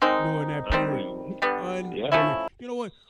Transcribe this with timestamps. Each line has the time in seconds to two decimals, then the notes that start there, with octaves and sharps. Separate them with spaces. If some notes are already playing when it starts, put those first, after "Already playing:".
0.02 D#3 G#3 C4 D#4
0.72 D#3 G3 C4
1.42 D3 G3 B3
2.12 F3 A3 C#4 E4